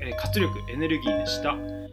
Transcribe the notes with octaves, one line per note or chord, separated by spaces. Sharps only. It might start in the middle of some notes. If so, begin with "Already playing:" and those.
D#5
C6
D4 D#5